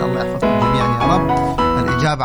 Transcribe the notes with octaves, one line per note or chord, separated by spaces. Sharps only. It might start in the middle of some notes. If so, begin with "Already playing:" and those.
Already playing: B2 F#3 B3
C#5
B2 G#3 B3 B4 E5
B5 E6
G#5 C#6
F#2 C#3 E3 B3 G#5 C#6
F#5 B5
E2 E3 B3 B5 E6
C#6 F#6